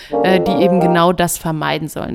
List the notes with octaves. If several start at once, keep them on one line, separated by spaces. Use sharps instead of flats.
D3 G3 A#3 C#4
F2
D3 G3 A#3 C#4
F3
A#3 D#4 G4 A#4